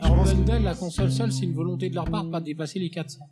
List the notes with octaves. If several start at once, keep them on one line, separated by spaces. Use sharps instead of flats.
C2 B3
C3
E3